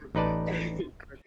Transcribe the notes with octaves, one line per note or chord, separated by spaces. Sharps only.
A1 D#4 B4 D5 A5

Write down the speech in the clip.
another Like, like, it